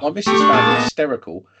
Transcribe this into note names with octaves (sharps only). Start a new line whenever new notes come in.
A3 G4 C#6
D4 C#6
A#2 G#4 A5
B3 D#5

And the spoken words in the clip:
My missus found it hysterical.